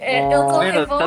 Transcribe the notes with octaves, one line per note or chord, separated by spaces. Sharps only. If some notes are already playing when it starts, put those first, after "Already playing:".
C#3